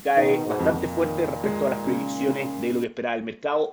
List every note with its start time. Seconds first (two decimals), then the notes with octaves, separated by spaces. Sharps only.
0.16 B2 D#3 D#4
0.45 G#2 B2
0.59 F2
0.73 A#2
1.01 D#3
1.44 G#3
1.87 C#3
2.29 C#3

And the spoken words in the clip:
cae bastante fuerte respecto a las proyecciones de lo que esperaba el mercado.